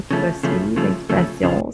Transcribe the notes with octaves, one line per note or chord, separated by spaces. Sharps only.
C#3 F3 A3
C#3 F3 A3
C#3 F3 A3
C#3 F3 A3
C#3 F3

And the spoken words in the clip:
qui va suivre, invitation,